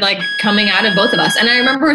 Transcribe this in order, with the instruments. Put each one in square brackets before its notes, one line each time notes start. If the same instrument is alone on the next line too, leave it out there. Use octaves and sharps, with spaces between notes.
[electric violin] G#6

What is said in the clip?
like coming out of both of us. And I remember